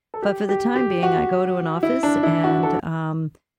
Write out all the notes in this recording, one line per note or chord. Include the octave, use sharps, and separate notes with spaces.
A4
G4
G4
G4
F#4
E4
D4
E4
F#4
A4